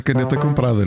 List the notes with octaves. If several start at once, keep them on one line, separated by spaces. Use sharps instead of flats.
C3
D3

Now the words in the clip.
caneta comprada,